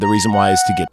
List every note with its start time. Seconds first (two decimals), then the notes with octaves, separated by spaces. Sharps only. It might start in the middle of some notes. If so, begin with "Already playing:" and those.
0.03 A#5
0.33 F#5